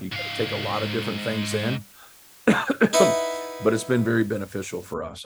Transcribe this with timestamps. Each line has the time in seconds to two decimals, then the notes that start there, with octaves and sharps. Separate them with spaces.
0.13 G#2 F5
2.93 D#4 E4 B4 E5 F#5